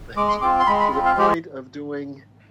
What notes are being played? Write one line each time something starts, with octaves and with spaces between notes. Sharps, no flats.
G#3 D6
C6
C4 F4 D6
C6
G#3 B5
B5
C4 F4
F5
G#3 G4